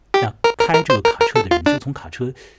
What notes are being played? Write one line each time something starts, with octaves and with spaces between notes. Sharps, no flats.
G4
A#4
A#4
A#4
C5
A#4
A#4
A4
F4
D4